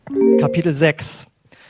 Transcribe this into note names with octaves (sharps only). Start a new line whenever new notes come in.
C#4
G4
A#3
A#4
C5